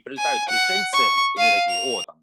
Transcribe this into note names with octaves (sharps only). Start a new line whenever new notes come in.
G#5
F#5
C#6
F5 D#7
F7